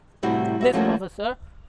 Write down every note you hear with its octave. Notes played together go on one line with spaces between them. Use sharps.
A2 C3 G3 E4 F#4
F#4 E5
F3 G3 A3 A#3 C#4 F#4